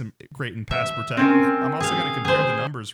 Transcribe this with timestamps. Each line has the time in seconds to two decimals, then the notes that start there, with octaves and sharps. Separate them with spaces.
0.71 E5
1.17 C4 C#4 A#4
1.80 G#4 F5
2.25 G#4 C5